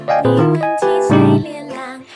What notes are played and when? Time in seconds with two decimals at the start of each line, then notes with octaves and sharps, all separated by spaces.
0.08 D5 D#5 F5 G5 G#5
0.25 A#2 C4 G#4 B4 C5
0.39 D#3 F4
0.61 D#5 G#5
0.82 G4 B4 G#5
1.10 A2 C#3 G3 D4 D#4 G4